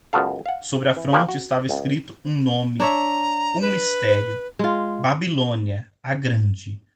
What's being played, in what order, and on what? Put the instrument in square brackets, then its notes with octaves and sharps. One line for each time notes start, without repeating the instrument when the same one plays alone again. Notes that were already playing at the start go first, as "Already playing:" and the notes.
[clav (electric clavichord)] C#2 F#2 B3 F#4 A4 F5
F5 F#5
E3
C#3 F3 A#3 G4 G#4 B4
F#4
C#2
[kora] D4 C#5 E5 [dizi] A#5
[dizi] B4
[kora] G#3 F4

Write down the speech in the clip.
Sobre a fronte estava escrito um nome, um mistério: Babilônia, a Grande,